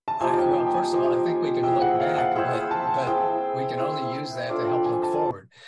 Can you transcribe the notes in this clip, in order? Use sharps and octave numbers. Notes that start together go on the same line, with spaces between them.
A5
F3 A#3 D#4 G4 G#5
G5
G#5
G5
G#5
F3 A#3 D#4 G4
E4 G#4 C5 E5 G5
F#5
F5
F#5
E4 G#4 C5 E5 G5
G#5
A5
G#5
C4 E4 G#4 G5
C4 E4 G#4
D4 F4 A4 D5
G5
G#5
A5